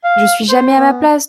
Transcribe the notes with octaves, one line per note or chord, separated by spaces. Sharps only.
F5
C5
B3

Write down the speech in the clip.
je suis jamais à ma place.